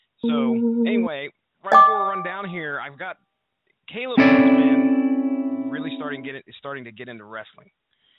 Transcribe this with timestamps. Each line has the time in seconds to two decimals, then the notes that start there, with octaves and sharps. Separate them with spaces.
0.23 A#3
1.72 D#5 G5 D6
4.17 C4 C#4 E4 A4 C#5 D5